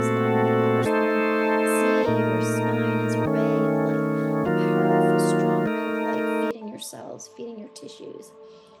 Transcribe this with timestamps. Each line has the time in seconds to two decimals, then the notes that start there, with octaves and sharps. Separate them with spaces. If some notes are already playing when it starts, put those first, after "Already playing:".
Already playing: A#2 A3 C4 F#4 A4
0.85 A3 D#4 A4 C5
2.05 A#2 A3 D#4 A#4
3.25 D#3 A3 C#4
4.46 D#3 F#3 A#3 F4
5.66 A3 D#4 A#4